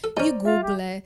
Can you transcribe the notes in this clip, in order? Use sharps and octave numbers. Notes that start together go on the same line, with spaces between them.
A4
C#4 D#4 C5 D5 A#5
F4 E5
G4